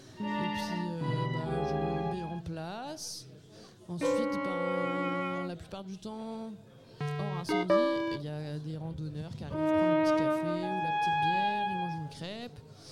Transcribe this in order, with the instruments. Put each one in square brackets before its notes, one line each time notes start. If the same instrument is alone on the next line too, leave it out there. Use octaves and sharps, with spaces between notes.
[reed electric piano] G#3 [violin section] D4 A#5
[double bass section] B2 G3 B3 [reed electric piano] D3 [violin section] B5
[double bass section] C#2 G#3 [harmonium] C#3 G4 [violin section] G#5
[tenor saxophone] C#4 [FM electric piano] D4 B4 C5
[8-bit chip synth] D3
D#4 G#4 F5
[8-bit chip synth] E4 [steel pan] D5
[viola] D#4
G#5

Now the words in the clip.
Et puis, euh, bah, je mets en place. Ensuite, ben, la plupart du temps, hors incendie, il y a des randonneurs qui arrivent prendre le petit café ou la petite bière, ils mangent une crêpe.